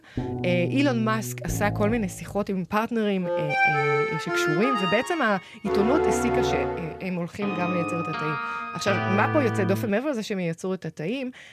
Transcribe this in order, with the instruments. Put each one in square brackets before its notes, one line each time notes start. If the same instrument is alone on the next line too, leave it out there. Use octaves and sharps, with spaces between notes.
[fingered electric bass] B2
A1
[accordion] F3
G5
A4
F4
G#4
A#5
C#6
[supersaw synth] D#2 C#3 B3 F#4 A4 F5
[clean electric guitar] G#2 D3 [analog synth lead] D#6
[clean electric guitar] A#3
[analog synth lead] A2 [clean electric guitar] B3 G4